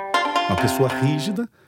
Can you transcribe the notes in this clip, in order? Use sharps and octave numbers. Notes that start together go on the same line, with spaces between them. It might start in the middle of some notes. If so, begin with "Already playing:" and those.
Already playing: G3
F4
D4
F4
C3
C3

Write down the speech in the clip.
Uma pessoa rígida,